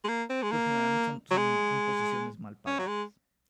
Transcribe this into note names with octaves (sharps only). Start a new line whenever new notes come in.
G#3
A#3
C4
G#3
A#3
F#3
G#3
C#4
F#3
G#3